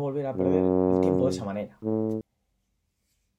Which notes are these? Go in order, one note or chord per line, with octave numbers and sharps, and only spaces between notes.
F#2
A2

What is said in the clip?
volver a perder el tiempo de esa manera.